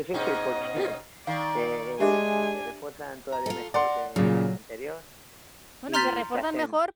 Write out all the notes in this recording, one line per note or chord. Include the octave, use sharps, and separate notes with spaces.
G#2 B2 C#4 D#5
D#3 D5 F5
G#3 D4 G4 E5 G#5 D6
A#5
F4 A4
A#4 D5 F#5 C6
A#2 C#3 F#3
A#5 C6 F6 G6 A6 B6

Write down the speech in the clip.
difícil porque eh, se refuerzan todavía mejor que el año anterior. Bueno, se refuerzan mejor,